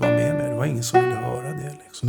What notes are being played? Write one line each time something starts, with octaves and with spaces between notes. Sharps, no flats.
D4
F#4